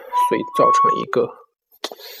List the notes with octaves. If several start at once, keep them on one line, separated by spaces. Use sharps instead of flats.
B5
C#6